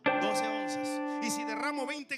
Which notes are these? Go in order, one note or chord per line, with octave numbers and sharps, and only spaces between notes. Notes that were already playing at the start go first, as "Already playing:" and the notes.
D4 C5 G5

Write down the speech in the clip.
12 onzas. Y si derramo 20